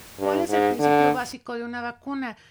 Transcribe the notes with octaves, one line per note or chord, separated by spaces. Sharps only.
G2
G#2
D3